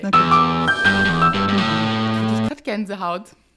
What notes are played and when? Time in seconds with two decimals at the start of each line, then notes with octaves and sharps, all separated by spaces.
0.13 E2 E6
0.31 D6
0.68 G6
0.85 G2 G6
1.05 G2
1.09 E2
1.22 E6
1.34 G2
1.48 G2
1.58 A2